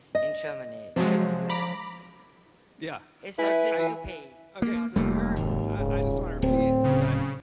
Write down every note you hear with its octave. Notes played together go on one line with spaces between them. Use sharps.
D#5
C3 F3 F#3 G#3
A#5 B5 D6
E4 B4 E5 G#5
E3
A#3
F1 D#2 G3 A3 A#3
G#1
D#1 C#3
D1 C4
C#3